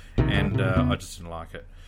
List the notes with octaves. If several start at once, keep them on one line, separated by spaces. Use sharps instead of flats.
A#1 C3 D#3
C2 G2 D3 G#3
A2 C3
E2 C#3 B3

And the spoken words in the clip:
and uh, I just didn't like it.